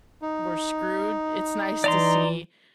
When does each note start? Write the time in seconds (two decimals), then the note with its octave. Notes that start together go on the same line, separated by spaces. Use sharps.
0.22 D#4
1.84 E3 D5 A#5 C6